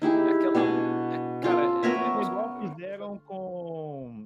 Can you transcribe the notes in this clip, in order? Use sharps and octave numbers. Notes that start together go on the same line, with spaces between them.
D#4 E4 G4 G#4
B2 D4 F#4 G#5
C#4 F4 A4
B3 A#4 C#5 E5